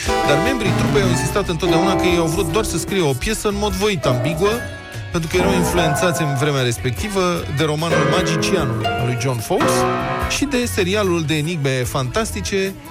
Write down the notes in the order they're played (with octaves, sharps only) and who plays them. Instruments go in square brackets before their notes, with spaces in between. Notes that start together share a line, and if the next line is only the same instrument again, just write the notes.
[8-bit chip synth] A3 G4 B4
E4 G4
A#2 D3 G#3
C#3
B2
A5
[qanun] F3 G3 E4 G#5
[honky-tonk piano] A#1 D4 D#5
G#6
F2 G#2 B3 F6
C5 E5 F5 G#5 C6 F#6
[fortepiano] A2 C5 C#5 [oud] E3 G#3 A#3
[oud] A#4 F5
[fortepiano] B1 [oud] F#4 C5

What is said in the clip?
dar membrii trupei au insistat întotdeauna că ei au vrut doar să scrie o piesă în mod voit ambiguă, pentru că erau influențați în vremea respectivă de romanul Magicianul al lui John Fowles și de serialul de enigme fantastice